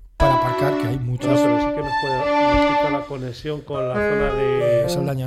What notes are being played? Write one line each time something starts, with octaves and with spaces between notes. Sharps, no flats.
D4 E4 F#4 E5
D4
A5
D4
D#5
G#3
G#4
D5
F3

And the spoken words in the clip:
para aparcar, que hay Bueno, muchas. pero sí que nos puede, nos quita la conexión con la zona de eh, Saldaña,